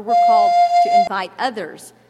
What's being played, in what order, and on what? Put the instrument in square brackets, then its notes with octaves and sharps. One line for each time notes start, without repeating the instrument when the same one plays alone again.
[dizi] F5